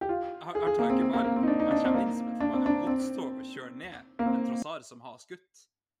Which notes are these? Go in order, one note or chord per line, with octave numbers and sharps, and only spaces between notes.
G4
F4
G#4
G#4
A#3
C4
C4
A#3
A#3
C4
D#4
D4
D#4
D4
C4
A#3
D4
C4
D4
C4
A#3
C4